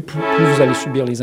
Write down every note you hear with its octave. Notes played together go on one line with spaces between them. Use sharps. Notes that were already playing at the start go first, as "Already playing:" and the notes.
C#4 E4 A4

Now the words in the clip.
plus vous allez subir les